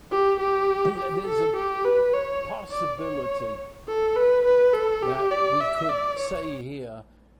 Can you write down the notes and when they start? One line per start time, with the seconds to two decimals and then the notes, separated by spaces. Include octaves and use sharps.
0.11 G4
0.40 G4
0.98 G4
1.26 A4
1.56 G4
1.84 B4
2.13 C#5
2.71 D5
3.01 C#5
3.87 A4
4.16 B4
4.45 B4
4.73 A4
5.02 G4
5.31 D5
5.60 E5
5.89 D5
6.19 C#5